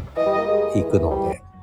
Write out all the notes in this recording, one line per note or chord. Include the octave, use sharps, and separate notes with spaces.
E3 D#5
G3
A#3
G#3
E3
D#3
E3
G3